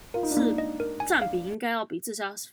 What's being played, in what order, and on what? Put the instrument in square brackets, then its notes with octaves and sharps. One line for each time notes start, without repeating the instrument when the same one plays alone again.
[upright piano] F4 [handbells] A#4
[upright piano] D#4
D4
[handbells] A#3 [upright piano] D#4
[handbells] D#5
A#4
G#5
F5